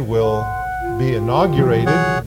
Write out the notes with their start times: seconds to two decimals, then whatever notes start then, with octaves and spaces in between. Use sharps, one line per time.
0.24 F#5 C6
0.81 F4
1.18 G4
1.56 B2 E3 F#3
1.86 G#4 C#5 F#5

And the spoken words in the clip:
will be inaugurated